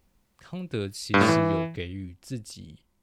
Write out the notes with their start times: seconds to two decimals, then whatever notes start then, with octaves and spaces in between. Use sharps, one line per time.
1.14 G2
1.21 A2
1.28 E3